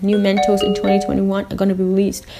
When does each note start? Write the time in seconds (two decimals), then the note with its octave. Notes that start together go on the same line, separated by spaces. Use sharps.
0.13 B4
0.37 D5 F#5
0.61 G#4
0.84 D5 F#5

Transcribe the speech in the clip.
New mentors in 2021 are going to be released.